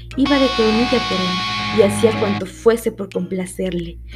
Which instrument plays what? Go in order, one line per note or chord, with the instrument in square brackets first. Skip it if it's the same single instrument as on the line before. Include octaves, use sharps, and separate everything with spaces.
[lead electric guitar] G#2 F#4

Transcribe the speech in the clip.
iba de coronilla por él y hacía cuanto fuese por complacerle.